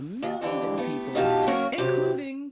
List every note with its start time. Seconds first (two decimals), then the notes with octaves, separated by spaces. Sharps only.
0.22 D#2
0.41 F2 D3 E3 G4
0.77 A3 B3 G4
1.15 B2 D#4 F4 G4 D5 A5
1.47 F#3 A#3 C#4 F#4 A#4 C#5
1.77 C3 F#3 G4 B4